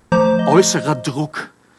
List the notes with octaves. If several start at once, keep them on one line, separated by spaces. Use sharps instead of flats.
F3 A3 C5 A#5 D6 G6
D#5